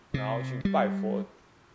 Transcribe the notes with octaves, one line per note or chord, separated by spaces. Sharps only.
C3
G3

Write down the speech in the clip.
然后去拜佛，